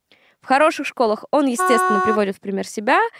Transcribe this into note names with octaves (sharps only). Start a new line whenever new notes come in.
F#4